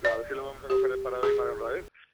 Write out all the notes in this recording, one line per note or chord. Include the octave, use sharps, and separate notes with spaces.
D5
G4
G#4